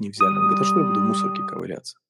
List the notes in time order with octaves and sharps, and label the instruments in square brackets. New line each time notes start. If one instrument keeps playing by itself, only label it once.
[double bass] G3 [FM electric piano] D#6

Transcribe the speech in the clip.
не взяли? Она говорит, а что я буду в мусорке ковыряться?